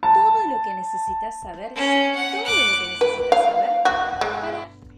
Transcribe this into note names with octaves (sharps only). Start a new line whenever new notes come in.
A5
C#4
F#5
D6 F#6
B4
F5
F#4
G#3